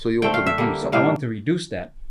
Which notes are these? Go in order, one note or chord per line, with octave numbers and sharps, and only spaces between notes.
D3 A3 C4 G5
F5
E5
D3 G3 A#3
A2 G3 A#3 D4 F5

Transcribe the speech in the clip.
So you want to reduce that. I want to reduce that.